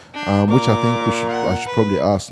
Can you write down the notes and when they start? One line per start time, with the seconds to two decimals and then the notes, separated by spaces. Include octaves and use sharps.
0.14 D4 G6
0.49 A#2 A#4 D6
1.30 F#5
1.66 B4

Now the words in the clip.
Um, which I think we should. I should probably ask.